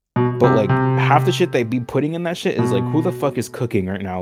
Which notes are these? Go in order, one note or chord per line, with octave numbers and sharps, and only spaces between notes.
B2
C3
C3
B2